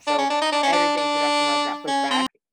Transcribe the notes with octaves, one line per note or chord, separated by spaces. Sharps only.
D4
C#4
D4
D#4
D4
C#4
D4
D4
C#4
C4